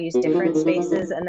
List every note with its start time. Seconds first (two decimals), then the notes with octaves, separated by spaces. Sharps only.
0.14 B2
0.25 D#3
0.34 F3
0.44 E3
0.55 D#3
0.65 E3
0.76 F3
0.91 E3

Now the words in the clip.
use different spaces, and